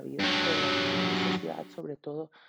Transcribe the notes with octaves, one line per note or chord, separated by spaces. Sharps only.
G2 F#3